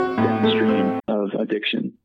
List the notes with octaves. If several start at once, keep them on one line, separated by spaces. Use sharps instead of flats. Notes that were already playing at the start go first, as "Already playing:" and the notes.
Already playing: C4 F#4
A2
A3
C4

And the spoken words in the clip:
downstream of addiction.